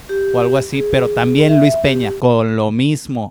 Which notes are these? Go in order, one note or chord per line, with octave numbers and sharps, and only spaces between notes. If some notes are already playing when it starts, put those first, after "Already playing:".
G4
G#4
E5
G4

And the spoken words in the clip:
O algo así, pero también Luis Peña, con lo mismo.